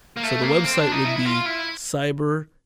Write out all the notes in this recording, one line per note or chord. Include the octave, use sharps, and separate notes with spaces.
A#3
A3
A#3
C4
D4
D#4
E4
E4
F4
E4